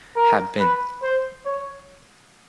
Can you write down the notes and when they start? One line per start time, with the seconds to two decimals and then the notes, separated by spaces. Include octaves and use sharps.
0.16 A#4
0.60 B4
1.02 C5
1.45 C#5